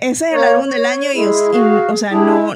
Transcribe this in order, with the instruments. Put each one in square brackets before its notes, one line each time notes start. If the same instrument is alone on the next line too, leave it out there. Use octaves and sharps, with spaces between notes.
[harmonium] A#3 C#5
C#5
[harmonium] G#3 E4 [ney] G#4
[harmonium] F#4 F5
[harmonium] D4 G4 G#4 [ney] E4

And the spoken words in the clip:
ese es el álbum del año y, o sea, no,